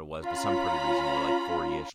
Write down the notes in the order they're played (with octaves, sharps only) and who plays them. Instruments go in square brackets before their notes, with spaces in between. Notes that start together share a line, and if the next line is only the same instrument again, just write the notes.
[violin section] C#4 A#5 B5 [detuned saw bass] F4